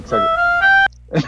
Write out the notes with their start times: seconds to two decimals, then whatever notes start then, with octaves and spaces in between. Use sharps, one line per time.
0.12 E5
0.36 F5
0.61 G5